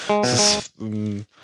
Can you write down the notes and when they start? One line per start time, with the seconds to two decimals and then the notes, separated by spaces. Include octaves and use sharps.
0.09 G#3
0.23 B2
0.39 G#3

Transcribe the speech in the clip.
es ist ähm,